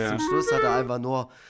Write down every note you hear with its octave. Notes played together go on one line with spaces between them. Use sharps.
D#4
F#4
A#4
A4
G4